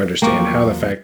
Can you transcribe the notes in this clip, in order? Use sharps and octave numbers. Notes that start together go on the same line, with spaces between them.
E2 F3 F#3 A#3 G5 C#6 D6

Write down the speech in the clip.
understand how the fact